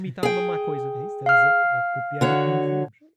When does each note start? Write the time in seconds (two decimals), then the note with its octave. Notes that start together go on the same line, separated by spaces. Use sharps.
0.23 G#4 G5
1.26 F5 F6
2.21 D3 F#4 C#5